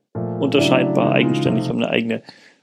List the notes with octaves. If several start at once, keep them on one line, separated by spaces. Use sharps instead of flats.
A#2 F3 A3
C#3 F#3 A3 D4 E4
C#3 E3 G#3 D#4
D#4 F4
C3 F3 A3